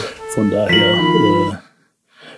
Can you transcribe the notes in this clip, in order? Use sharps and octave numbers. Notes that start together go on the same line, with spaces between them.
A4
F3 A#4 B6 F#7
D#3 B5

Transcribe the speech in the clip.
Von daher äh,